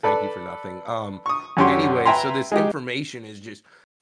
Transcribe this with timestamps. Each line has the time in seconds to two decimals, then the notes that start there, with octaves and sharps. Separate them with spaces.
0.03 A4 B4 D5 A5
1.26 C#6 D#6
1.57 F#2 D3 C#4 D4 G4 C6
2.05 B4 E5 G5 G#5 A#5 C6
2.52 G#3 D#4 G4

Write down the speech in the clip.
Thank you for nothing. Um. Anyway, so this information is just.